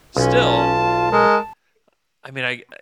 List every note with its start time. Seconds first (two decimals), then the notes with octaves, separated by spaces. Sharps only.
0.17 B1 C#4 F4
0.46 A5
1.12 G#3 A#4